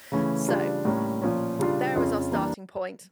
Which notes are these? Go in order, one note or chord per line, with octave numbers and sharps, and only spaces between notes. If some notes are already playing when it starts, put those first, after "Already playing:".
C#3 E3 A3 C#4
C#3 G3 D4 F4
A2 G3 A#3 C#4
A#2 F3 C#4
C#3 G3 D4 F4
F2 C#3 F3 C#4 F4
E3 G3 A#3 D4